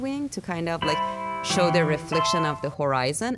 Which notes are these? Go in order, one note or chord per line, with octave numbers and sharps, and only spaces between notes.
G3 E4 C5 B5
E3 G4 C#5 G5
E5 A5 C6